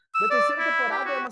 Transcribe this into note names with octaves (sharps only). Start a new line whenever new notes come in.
E6
D5
E4
G4
F#4